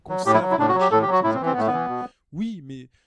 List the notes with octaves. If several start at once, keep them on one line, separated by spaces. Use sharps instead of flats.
F#3
A2 G4
E4
F#3
E4
A2 D4
F#4
F#3
G4
A2 A4
G4
F#3 F#4
A2 E4
C4
E3
C4
B3
A2 A3
B3
E3
B2